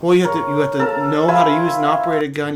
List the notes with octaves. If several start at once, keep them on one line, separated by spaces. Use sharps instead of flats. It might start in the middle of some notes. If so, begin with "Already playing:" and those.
A#4 C#5
A4 A#4 A5
F4 E5 G#5 B5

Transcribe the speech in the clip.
Well, you have to you have to know how to use an operated gun.